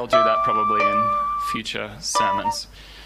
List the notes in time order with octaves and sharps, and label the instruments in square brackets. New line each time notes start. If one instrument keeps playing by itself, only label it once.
[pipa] E5 [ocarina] D6
[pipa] D5
[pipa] D5 [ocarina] B5
[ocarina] A#5